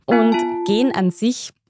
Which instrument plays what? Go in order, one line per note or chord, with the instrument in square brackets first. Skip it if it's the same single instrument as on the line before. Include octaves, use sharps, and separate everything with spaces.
[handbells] B3 F4 G#5
F4 A5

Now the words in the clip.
Und Gehen an sich,